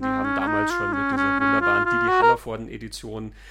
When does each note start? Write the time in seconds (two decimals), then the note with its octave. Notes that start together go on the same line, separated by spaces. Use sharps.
0.02 C4
0.24 C#4
0.40 C#4
0.47 D#4
0.71 F4
0.93 C#4
1.13 C4
1.17 C#4
1.40 C#4
1.62 F4
1.86 F4
2.08 F#4
2.22 A#4